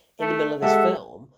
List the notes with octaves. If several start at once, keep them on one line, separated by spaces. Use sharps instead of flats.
A3
G#3 G4 A4 E5 F#5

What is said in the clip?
in the middle of this film.